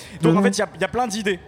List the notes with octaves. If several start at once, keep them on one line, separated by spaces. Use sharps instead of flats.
E3
G3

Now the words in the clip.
Donc en fait, il y a- il y, a plein d'idées.